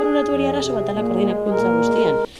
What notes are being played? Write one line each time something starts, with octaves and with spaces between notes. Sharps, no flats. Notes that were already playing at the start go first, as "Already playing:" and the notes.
Already playing: G#4
F2
C3
A#2
G#3
G#4
A#2 A#4
G#3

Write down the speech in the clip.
bururatu hori arraso bat ala koordinakuntza guztian.